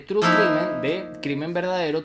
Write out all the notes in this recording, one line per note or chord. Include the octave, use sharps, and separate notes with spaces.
F3 A3 A#3 D#4 E4 A#4